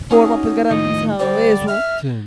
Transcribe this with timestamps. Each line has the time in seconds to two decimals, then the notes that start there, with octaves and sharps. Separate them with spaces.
0.11 C#4 D#4 F#4 G#4
0.71 A2 D#3 F3 D#5
1.20 D3 G3 C5 D5
1.68 E5 F6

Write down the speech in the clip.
forma pues garantizado eso, Sí.